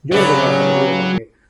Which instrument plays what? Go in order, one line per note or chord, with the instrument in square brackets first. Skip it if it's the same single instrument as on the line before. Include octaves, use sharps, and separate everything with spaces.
[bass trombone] C#3 [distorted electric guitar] F#3 [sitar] G4 B4 D5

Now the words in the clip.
Yo creo que no lo has repetido porque